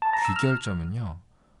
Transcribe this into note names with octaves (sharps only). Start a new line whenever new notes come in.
A5
A#5
E6
F6